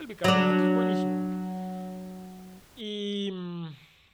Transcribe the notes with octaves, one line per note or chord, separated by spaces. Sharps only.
F#3 D4